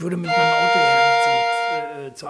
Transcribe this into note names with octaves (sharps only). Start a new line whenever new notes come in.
A#4 F5